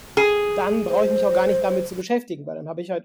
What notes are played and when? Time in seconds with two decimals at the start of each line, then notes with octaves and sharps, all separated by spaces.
0.17 G#4
0.89 C5